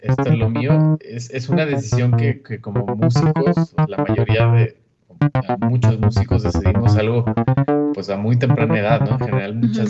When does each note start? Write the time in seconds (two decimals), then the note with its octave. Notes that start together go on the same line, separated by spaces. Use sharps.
0.09 C3
0.18 C#3
0.29 D#3
0.42 A2
0.56 D3
0.70 D#3
1.52 F3
1.73 C#3
1.92 B2
2.13 A#2
2.76 B2
2.88 B2
3.02 E3
3.16 D3
3.22 E3
3.26 D#3
3.36 E3
3.46 F3
3.57 E3
3.78 D#3
3.98 D3
4.09 A2
4.18 A#2
4.29 A2
4.40 A#2
5.21 D3
5.35 C3
5.49 B2
5.62 A#2
5.83 A2
6.03 G#2
6.16 G2
6.31 F#2
6.45 F2
6.54 E2
6.65 F#2
6.75 G2
6.86 G#2
7.27 A2
7.37 A#2
7.48 C3
7.57 C#3
7.68 D3
8.50 D3
8.60 D3
8.70 E3
8.90 D3
9.00 C#3
9.11 C3
9.21 B2
9.32 C3